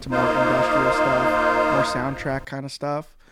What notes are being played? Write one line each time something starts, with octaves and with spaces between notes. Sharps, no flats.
A#3 D#4 F4 C5